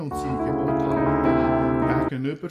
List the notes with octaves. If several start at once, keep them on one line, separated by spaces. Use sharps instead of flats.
D2 F#4
D2
E4
C#3
C#3 E4
C#3 E4
D#4
D2
C3 E4
C3
C3
C3 D#4